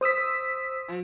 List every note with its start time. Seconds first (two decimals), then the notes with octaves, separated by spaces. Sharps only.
0.01 C5 D#6 E6 B6